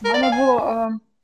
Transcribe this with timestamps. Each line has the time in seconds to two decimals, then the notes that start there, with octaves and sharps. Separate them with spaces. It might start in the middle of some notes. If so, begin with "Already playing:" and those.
0.05 A#4
0.14 D5
0.23 F5
0.32 G#5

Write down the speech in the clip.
У мене було е,